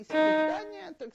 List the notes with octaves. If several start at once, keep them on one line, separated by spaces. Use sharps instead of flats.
D#4